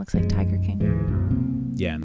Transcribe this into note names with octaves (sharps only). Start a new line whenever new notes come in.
B1 F#2 F3 G#3
D2 G#2 E3
B1 F#2
C3 F#3 A#3 C4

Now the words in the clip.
looks like Tiger King. Yeah, in